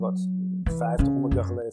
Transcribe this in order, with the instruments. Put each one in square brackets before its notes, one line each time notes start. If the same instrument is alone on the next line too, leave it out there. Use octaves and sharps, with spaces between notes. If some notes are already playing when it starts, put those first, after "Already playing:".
Already playing: [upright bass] F#3
E3
C#3
F#2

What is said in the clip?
wat 50, 100 jaar geleden